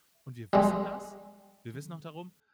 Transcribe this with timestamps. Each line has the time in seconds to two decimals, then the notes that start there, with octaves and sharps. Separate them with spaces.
0.53 G3 G#3